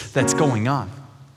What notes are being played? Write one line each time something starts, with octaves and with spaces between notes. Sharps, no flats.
C#3 A#3 C#4 F#4